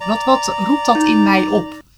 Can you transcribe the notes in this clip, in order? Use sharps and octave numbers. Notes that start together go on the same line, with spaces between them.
D5 A#5
D#4